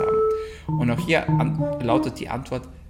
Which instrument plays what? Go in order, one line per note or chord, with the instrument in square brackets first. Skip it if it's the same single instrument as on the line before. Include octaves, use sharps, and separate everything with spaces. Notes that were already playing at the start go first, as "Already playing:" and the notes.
Already playing: [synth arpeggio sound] D3 [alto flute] A4
[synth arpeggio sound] D#3
F3
D#3
[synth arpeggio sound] D3 [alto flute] D4
[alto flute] D#4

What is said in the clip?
haben? Und auch hier lautet die Antwort